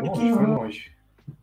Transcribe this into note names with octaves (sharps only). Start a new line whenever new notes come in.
A#3
G3
A3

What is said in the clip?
foi do longe, que. Foi longe.